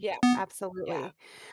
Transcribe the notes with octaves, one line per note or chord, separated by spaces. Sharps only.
B3